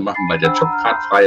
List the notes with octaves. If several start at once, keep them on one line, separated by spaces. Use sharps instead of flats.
G#5 B5 A6 C7
D#7
D4 C5 F#5 G5 B5 E6
A#5 B5 E6
A#5 F6
B5 C6 F6 G6 C7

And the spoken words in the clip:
machen, weil der Job gerade frei